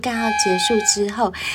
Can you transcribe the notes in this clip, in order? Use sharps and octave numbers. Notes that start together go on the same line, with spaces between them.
G5 G#5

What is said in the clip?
干到结束之后